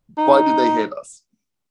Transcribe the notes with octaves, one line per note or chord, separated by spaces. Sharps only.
D#4